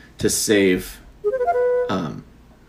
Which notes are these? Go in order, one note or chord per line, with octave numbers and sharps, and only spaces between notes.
G#4
C5
B4
F5
B4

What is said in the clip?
to save um,